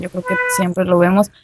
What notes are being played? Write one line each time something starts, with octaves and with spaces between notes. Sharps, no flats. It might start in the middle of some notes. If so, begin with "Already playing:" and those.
B4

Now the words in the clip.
Yo creo que siempre lo vemos.